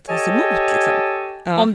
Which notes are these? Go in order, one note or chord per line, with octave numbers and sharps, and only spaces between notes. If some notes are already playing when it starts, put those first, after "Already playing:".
G4 A4 C#5 D#5 G#5 A5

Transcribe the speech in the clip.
tas emot liksom. Ja. Om